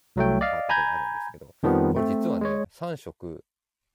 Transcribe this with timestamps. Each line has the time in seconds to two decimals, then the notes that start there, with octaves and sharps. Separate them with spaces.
0.16 C2 F#3 A3 G5
0.41 D5 D#5 F5
0.69 G#5 A#5 B5 G6 G#6
1.63 F2 D#3 F3 G3 B3
1.96 A3 C4
2.41 G#3 C#5